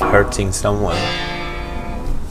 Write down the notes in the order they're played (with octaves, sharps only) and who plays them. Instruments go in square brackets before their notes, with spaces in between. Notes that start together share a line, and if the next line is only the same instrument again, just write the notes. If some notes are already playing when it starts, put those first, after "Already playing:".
[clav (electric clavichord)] F#2 B2 D#3
[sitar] D3 F3 B3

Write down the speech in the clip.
hurting someone.